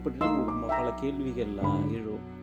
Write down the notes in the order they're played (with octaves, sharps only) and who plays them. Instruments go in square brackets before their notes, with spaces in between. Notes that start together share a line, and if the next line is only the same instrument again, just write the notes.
[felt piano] A3 F5 [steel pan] D#4 C6 E6
[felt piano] D6
[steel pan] E5 G5 A#5
[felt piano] G#2 D3 B5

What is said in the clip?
பற்றிலாம் உங்களுக்கு பல கேள்விகள் எழும்.